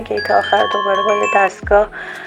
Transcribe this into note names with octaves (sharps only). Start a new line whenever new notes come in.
G#6
A6
G7
C#6
C6
C#6
D7
E7